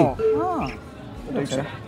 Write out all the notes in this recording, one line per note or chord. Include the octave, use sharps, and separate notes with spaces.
A4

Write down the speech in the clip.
Ω. Α, δεν το ήξερα.